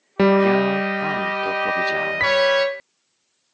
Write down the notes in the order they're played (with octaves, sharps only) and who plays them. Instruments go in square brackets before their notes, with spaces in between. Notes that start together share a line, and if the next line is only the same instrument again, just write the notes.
[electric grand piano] G3 [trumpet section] G4 D#5
[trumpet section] G3 B4 C#5 [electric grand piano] B6